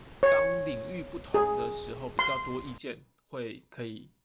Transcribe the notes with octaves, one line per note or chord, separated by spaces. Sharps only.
C#5
G#4
C6